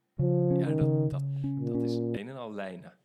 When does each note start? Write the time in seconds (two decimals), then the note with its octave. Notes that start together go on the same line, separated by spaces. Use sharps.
0.19 C#3 F3
0.51 C#4
0.66 D#3
0.81 C#3
1.12 C#3
1.44 C#4
1.59 A#2
1.75 C#4